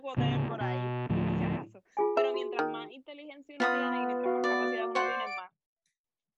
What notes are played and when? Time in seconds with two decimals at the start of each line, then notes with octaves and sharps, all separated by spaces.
0.17 D2 A2 C#3 B3
0.61 B2
1.09 D2 A2 F3
1.97 F4 G#4 G#5
2.17 G#4 E5
2.34 F#4
2.59 D#3
3.60 B3 F4 B5 D#6
4.26 F#4 F5
4.44 D5
4.95 C5 D5 F#5 C#6
5.27 D7